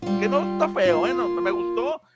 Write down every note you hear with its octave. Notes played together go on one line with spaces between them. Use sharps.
G3 F4
A#3 F4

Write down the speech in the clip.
Que no está feo, ¿eh? me gustó.